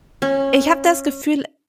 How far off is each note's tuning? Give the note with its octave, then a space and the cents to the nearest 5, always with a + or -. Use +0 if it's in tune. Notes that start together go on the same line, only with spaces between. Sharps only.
C#4 -20